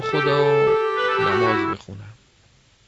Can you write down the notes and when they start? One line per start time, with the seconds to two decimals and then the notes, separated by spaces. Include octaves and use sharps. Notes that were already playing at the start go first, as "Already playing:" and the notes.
0.01 A4
0.12 G4
0.24 A4
0.65 G4
0.96 B4
1.08 A4
1.18 G4
1.29 F#4
1.45 E4